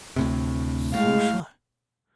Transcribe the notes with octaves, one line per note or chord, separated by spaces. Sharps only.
D2 A2 C3
A2 G#3 F5